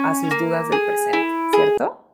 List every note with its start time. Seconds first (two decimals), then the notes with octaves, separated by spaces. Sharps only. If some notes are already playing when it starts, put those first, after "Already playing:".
Already playing: C#4 G#5
0.31 A#3
0.72 G#4
1.13 E4
1.53 G#4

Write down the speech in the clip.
a sus dudas del presente, ¿cierto?